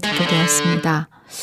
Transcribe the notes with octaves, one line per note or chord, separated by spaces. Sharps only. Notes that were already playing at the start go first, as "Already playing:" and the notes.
G#3
D3
F3
D3